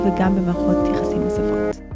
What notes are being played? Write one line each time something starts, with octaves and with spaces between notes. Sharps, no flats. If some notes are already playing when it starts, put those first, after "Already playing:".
Already playing: G#2 F3 F4
G#2 F3 D4
G#3
G#2 F3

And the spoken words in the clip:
וגם במערכות יחסים נוספות.